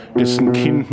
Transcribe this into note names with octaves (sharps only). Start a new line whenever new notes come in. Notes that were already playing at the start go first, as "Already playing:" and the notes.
B2
B2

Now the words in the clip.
dessen Kind